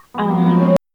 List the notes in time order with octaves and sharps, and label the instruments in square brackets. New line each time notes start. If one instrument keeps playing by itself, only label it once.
[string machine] F3 G#3 C4 [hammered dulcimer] B3
[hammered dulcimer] A#3
B3
C#4